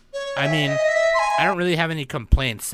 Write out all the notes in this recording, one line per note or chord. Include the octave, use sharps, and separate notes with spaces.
C#5
G#5
E5
E5
D#5
E5
C6
G#5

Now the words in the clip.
I mean, I don't really have any complaints.